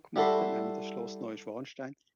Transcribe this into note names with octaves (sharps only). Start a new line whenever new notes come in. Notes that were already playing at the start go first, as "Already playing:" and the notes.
G3 E4 F#4 A4 B5 C6